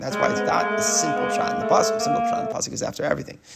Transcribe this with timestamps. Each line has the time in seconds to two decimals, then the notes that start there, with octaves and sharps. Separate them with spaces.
0.10 G3 G#3
0.23 C4
0.36 B3
0.48 G#3 A#3
0.61 A3
0.85 A#3
1.16 B3
1.23 A#3
1.61 A3
1.99 A#3
2.37 A3